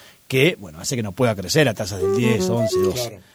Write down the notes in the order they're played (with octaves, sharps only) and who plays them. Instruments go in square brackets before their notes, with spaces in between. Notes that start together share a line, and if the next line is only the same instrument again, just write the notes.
[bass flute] G4
A3
F#3
E5
F#4